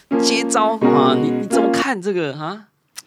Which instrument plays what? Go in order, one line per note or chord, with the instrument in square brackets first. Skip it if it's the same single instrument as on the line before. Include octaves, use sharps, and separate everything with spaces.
[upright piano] F3 A#3 C#4
B2 G#3 C#4 F#4 A#4
A#3 C#4 F4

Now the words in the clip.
接招啊？你你怎么看这个啊？